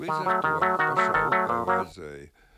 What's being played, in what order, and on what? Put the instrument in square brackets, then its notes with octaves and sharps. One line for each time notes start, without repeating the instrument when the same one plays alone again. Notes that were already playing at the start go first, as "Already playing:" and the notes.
[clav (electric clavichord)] D#3
F#3 A3
D#3
F#3 A3
D#3 F#4
F#3 A3
D#3 A4
F#3 A3
A#2
F#3 A#3